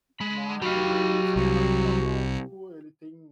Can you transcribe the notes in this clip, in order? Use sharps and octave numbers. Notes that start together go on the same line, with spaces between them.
G#3 B5
F#3 F#4 G4 F5 B5
C2 F#4